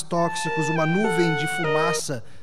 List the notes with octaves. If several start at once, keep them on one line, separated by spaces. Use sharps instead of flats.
A5
A#4
G5
A4 F#5
A#4 D#5